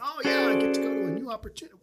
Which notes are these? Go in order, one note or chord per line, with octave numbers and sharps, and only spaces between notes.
C#4 F#4 G#4 A4 C5 D5